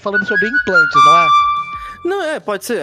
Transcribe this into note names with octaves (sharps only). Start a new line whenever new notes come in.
F#6
F#6
G#6
F#6
F6
D6